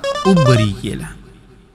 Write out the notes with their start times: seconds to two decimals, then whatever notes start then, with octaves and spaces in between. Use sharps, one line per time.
0.04 C#5
0.15 D5
0.25 C5
0.36 C5
0.46 D5
0.56 D#5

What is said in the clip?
උබ්බරී කියලා.